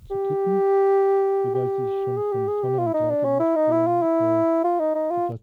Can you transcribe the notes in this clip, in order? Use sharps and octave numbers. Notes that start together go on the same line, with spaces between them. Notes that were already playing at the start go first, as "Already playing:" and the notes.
G4
G4
G#4
G4
G#4
G4
F4
E4
D#4
D4
C#4
E4
D#4
E4
F4
E4
F4
D#4
D#4
F4